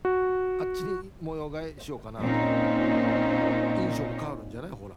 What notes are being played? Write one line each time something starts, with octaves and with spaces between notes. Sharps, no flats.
F#4
A#2 C4 C#4 D#4